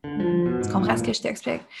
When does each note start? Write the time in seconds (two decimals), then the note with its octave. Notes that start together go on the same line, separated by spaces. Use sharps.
0.04 D3
0.20 F3
0.46 B2
0.61 G#2
0.79 A#2
0.96 A1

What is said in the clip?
Tu comprends ce que je t'explique?